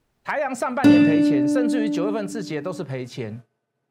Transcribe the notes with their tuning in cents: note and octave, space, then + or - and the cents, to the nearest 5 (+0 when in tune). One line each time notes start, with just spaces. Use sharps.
D4 +0